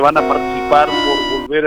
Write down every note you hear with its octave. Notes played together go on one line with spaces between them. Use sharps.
C4 F#4 A#4 E5
D4 D#4 F4 B5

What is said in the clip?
van a participar por volver